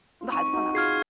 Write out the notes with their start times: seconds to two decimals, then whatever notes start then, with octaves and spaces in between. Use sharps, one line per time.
0.21 F4
0.32 C4 D#4 C#6
0.53 D#4 F#4
0.69 F#4
0.74 F4 G#4 F6 G#6 C7